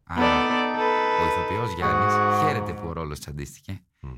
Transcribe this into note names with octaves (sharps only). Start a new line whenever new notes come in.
B3 D#4 A4 D5
A4 B4
G#2 F#4 G#4 F#5